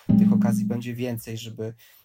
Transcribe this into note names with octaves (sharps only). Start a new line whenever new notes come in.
A#2 F#3 G#3 C4